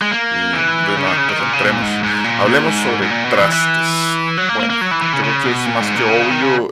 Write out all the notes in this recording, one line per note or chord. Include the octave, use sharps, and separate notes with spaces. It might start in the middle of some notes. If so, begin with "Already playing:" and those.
G#3
A#3
E3
C#3
D#3
C#3
D#3
A#2
C#3
B2
A#2
G#2
G#2
A#2
A#2
G#2
G#2
A#2
B2
E3
E3
F#3
A#3
A#3
A#3
F#3
E3
E3
C#3
C#3
B2
A#2
G#2
A#2
C#3
D#3
C#3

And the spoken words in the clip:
Y de nada, pues entremos. Hablemos sobre trastes. Bueno, yo creo que es más que obvio,